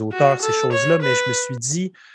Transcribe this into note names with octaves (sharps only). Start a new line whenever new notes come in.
F#4
A4
C#5
B4